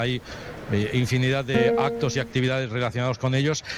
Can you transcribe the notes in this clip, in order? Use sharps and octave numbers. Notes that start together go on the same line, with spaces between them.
A#3